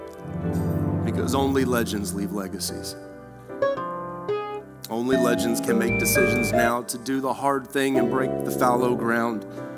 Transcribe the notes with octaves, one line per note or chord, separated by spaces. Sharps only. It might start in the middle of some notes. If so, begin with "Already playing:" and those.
E2 G2 D3 E3 F3
F2 F3
C#5
F3
G#4
F3 C#4 E5
E3 G#3 C4
A#2 G3 A3 A#4
G#1 A2 D7
D3 G3 F#4 G#4 A4 D5
F4 D#5 F5
C#2 E4 F#4